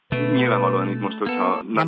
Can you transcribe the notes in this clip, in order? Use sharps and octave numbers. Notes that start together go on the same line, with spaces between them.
B2 A3 B4
A#3 B3 A4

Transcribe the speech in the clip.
Nyilvánvalóan itt most, hogyha nem